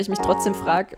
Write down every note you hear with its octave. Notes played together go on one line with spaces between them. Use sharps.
G#4
F#2 F#4 A#4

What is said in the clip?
ich mich trotzdem frage,